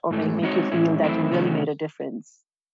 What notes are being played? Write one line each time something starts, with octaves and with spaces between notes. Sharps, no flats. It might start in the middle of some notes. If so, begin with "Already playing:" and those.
G#2 E3 A3
G#3 C4 D#4 F#4 C#5
A2 E3 G#3 C#4 E4
F#2 E3 A3 C4 E4
C3 D#3 A3 C#4 F#4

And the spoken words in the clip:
or may make you feel that you really made a difference?